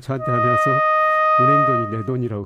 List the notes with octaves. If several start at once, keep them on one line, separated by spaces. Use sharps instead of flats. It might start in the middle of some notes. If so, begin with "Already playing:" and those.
D#5